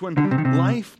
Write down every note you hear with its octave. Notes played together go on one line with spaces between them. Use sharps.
D3
G3
C3
D#3
C3